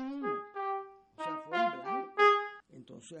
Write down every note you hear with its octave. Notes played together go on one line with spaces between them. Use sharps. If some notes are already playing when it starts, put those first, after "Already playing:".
G#4
G4
D#4
F4
G4
G#4